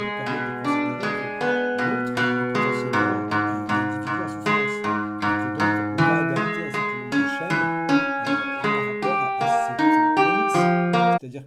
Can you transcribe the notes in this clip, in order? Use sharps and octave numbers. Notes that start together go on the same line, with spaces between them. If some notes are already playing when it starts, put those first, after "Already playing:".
Already playing: G#3
B2
D4
G#3
B3
B2
B2
G#3
G#2
G#2
G#2
G#2
G#3
G#2
G#2
G#2
E3
G#3
G#3
C#4
E3
C#4
C#4
G#3
G4
A#3
D#4
G4
F3
A#3